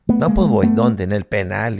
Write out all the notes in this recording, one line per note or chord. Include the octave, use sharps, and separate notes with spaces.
A3 B3
G#3 A#3
A3 B3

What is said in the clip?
No, pues voy. ¿Dónde? En el penal.